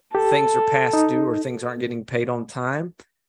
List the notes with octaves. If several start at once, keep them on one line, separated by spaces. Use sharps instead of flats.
G4 A4
D#4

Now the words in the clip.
things are past due or things aren't getting paid on time.